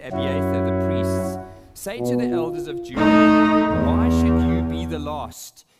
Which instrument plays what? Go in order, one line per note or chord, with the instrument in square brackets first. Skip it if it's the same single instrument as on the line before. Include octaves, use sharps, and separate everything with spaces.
[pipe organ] F#2 C#4 E4 F#4
[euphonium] B2
F4
[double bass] A3 D#4
E2